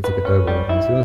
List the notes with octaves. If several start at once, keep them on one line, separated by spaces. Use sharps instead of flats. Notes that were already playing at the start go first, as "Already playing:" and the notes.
B4
C#4
G3
E4